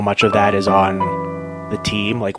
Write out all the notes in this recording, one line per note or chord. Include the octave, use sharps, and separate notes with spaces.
E6
F#2 D5 D6
F#2 D5 D6
E3 B4 B5